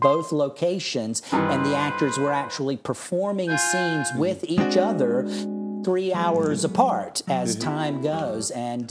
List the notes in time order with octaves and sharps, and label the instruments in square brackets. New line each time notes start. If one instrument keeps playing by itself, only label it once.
[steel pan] C6
[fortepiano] G2 D#3 E3 [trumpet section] B4 C5 C6
[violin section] F4 G#5 [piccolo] G6
[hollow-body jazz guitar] G#3 C4 D4 F#4 G#4
F#3 G#3 B3
F#3
B3 D#4 E4 F#4 G#4
F2 G3 C#5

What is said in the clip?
both locations, and the actors were actually performing scenes with each other three hours apart as time goes. And